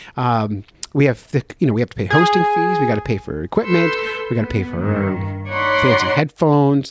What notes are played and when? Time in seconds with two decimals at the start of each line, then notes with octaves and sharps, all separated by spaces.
2.10 G#4
3.61 A4 B4 C6 E6 G6
4.36 B3
4.78 G2 D#3
5.48 D#4 C#5 D5 F#5 B5 C6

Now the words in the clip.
Um, we have the, you know we have to pay hosting fees. We got to pay for equipment. We got to pay for our fancy headphones.